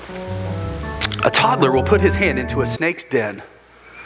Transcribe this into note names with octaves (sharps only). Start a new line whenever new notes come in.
F#3
G2
E3
D2
A3
G#2
A3
C#3
F#3
F2
G3
D#2
A3
A#2